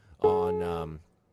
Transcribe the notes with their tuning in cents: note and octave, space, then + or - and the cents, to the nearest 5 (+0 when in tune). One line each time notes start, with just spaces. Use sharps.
G#4 +45